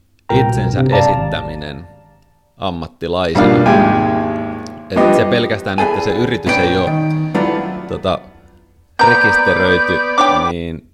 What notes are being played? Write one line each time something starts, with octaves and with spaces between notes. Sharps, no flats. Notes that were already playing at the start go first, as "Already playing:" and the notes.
C2 A#2 A#4 G5 A#5
B2
G2 C3
D5 F5 A5 A#5
G#1
B1 G3 A#3 D4 F4 F5
G#1 D#2 G#3 G4 G5 G#5
G2 F3 B3 G4 D#5
E2 B3 G#4 A4 G#5
A#2 B3 C#4 D4 A#4 G5
D#3
F#3 A3 B3 D4 E4 F4
A#3 B3 D5 A#5 G6
D4 C#5 G5 D6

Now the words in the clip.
itsensä esittäminen ammattilaisena. Et se pelkästään, että se yritys ei ole tota, rekisteröity, niin